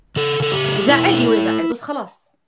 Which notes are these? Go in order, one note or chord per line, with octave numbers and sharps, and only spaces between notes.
C#3 A4
C#3 A4
G4
A3
B2 E4
A3
A3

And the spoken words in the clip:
يزعل؟ أيوه يزعل بس خلاص